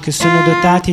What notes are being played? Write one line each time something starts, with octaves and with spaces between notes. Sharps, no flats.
F4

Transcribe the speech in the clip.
che sono dotati